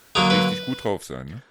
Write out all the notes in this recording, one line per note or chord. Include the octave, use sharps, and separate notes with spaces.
D3 F#3 A#3 D#4
B4